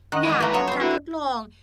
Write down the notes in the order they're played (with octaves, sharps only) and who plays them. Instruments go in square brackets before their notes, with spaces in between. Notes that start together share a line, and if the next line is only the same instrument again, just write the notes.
[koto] D#3 [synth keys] D#5 F#5 F#6
[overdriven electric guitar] G#2 E3
[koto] A3 A#3 [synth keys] B4 A#5
[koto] F3 F#3 B3 [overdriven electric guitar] C#5
[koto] C4 C5
[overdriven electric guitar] D3 [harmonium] E4 F#4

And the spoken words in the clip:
อยากทำการทดลอง